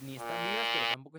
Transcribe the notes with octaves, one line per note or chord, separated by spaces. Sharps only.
A#2